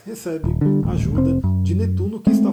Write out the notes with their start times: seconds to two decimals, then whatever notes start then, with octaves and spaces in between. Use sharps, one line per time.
0.44 D#1
0.61 D3 G3
0.83 D#1 A1
1.15 F1 C4
1.44 F#2
2.27 G#3 A3 C4